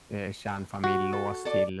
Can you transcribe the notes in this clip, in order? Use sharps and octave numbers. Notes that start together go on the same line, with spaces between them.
F#4
A4
A4 D5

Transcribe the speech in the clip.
eh, kärnfamilj, låst till